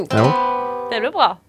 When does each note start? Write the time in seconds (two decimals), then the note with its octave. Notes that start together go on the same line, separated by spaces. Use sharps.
0.10 C4
0.17 G4
0.24 B3